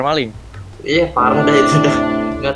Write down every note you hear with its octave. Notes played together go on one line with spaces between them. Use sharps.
A2 C3 A3 D4